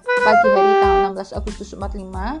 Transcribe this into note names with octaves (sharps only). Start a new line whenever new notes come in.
B4
B4
F5
C5
G4